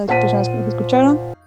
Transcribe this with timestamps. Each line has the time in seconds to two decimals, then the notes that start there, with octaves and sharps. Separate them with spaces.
0.08 A#2 C5 F#5 A5 B6 D#7